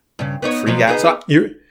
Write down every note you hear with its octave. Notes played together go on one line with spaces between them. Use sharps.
G2 C#3
B3 D#4 C#5
B2 F3 F#3
B3 D#4 G#4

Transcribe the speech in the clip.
Free Guy? So I, You,